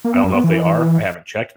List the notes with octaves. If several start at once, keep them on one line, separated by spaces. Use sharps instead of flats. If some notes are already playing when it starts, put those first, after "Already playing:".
A#3
B3
F#2
B3
E3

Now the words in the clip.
I don't know if they are. I haven't checked.